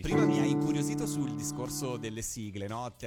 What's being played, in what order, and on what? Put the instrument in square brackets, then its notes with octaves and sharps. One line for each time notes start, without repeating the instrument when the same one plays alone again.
[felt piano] G#2 D3 F#3 E4 B6